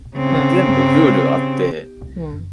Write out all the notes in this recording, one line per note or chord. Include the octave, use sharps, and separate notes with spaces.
C#3 C4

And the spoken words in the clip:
うん。全部ルールがあってうん。